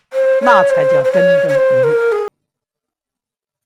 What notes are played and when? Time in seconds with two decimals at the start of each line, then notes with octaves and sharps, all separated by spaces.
0.13 C5
0.41 C#5
0.70 C5
1.04 C5
1.12 C#5
1.48 C#5
1.55 C5
1.83 A#4
2.12 G#4